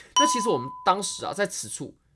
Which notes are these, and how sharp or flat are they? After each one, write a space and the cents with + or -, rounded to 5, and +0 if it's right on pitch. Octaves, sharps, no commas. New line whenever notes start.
B5 +25